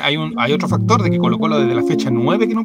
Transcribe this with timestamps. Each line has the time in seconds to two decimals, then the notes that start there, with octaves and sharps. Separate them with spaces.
0.17 A#3
0.34 A#3
0.52 F#3
0.70 A2
0.88 F3
1.05 F3
1.23 A3
1.40 A3
1.58 F4
1.75 C#4
1.93 A3
2.11 F4
2.28 B3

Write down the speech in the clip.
hay un hay otro factor de que Colo Colo desde la fecha 9 que no